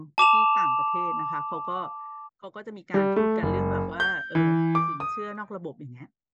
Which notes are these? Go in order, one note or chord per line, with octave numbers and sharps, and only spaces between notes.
A5 D6 E7 F7
G3
A3
F#1
G6
E3
D6
D#6